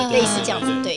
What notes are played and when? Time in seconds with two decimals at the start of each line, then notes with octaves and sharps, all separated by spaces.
0.20 G#1
0.62 C4